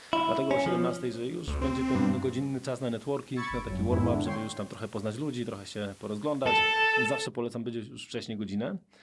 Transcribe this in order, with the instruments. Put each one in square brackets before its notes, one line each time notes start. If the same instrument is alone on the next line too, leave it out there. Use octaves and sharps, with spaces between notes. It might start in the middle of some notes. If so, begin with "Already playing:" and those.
[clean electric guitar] E4
C#4
F3
[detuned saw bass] D2
C4
[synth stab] G2
[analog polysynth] B5 C#6 E6 G#6 A6 C#7
G1 D7
G1 F#2
F2 G#2 D#3 G#3 B3 E4
D3
C#5 G5 C6
[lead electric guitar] A4